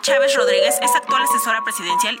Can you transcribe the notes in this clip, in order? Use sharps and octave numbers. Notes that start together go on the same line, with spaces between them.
C#5
B4
C#5
D5
F#5
B5
C#6
B5
C#6
B5